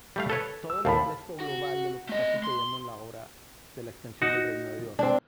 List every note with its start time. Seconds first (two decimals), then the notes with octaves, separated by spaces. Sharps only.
0.16 G3 A3 F5
0.30 A4 B4 C#5
0.70 E6
0.85 D#2 A2 F5 A5 B5
1.40 F#4
2.09 A3 D#5
2.44 C6
4.22 D#4 F#4
4.99 C4 D4